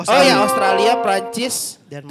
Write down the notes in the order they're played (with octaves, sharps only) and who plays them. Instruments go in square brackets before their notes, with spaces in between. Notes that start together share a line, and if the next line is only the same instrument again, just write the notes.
[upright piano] C4 [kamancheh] G4
[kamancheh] A#3